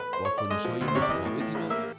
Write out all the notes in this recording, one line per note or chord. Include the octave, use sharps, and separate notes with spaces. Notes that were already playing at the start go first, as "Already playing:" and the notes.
B4
C5
C#5
D5
G#3 D#5
F3
D2
C5
C3 C#5
D5
E3 D#5
A2
A2
A#1
A#3 E5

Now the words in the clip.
واکنش های متفاوتی رو